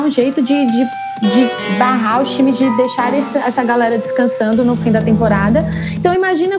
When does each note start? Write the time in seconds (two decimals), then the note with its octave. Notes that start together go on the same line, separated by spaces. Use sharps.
0.15 F3
0.47 G5
1.24 A#2 D3 F#4 B4
1.59 G#3
2.10 B2 G3 B3
2.63 A#5 B5 D#6 B6
2.98 G#3 C#4 D#4 G#4 A4
3.16 A#3 C4
3.53 B2
3.92 C5
4.50 D2 G2 E3 G#3 A3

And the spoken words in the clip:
um jeito de, de, de barrar os times, de deixar essa, essa galera descansando no fim da temporada. Então, imagina